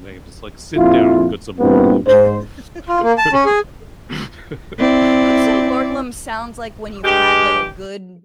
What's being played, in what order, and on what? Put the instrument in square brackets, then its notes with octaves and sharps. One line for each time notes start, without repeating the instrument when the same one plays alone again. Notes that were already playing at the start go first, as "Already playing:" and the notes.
[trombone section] A#1 F2 E4 F4
E2 G2 A#2 E3 B3 C4
G#2 C5
[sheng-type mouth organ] F4
A#3
A5
C#4
G#4
[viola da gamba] C4 E4 D5
[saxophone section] G2 G#3 G4